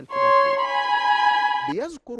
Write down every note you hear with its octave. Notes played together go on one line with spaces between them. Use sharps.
C#5 C6
G#5 B5